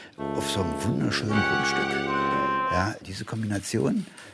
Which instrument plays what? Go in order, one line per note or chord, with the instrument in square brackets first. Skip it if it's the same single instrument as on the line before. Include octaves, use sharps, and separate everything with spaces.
[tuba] C#2 [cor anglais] A3
[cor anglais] C#4 [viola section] G4 F#5
[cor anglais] C4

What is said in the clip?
auf so einem wunderschönen Grundstück, ja, diese Kombination,